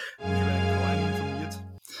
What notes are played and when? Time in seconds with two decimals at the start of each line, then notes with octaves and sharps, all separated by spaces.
0.20 F#2 F#3 G#3 F5 G#5